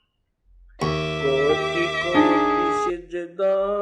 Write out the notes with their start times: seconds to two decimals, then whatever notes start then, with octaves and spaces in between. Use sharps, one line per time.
0.82 D#2 E5 C#6 D6
1.49 G4
2.15 D4 D#4 G#4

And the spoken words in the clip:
कोटि कोटि सिजदा